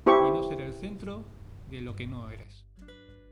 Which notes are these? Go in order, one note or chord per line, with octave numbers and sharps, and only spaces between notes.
E4 G4 C5 C#6